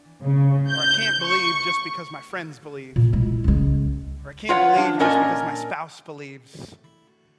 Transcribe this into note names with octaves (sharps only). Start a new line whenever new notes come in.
C#3
G6
C#6
A#2
G#3 E4
C#2 G#3
F4 B4 C#5 F#5
F3 D4
A#2 C#4 D4 A#4 D#5 G#5